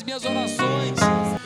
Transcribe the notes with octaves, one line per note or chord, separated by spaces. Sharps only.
G2 A#3 D#5
C3 D#3 G3 F#4
F2 G#2 F3 G#3 F5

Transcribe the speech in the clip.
minhas orações.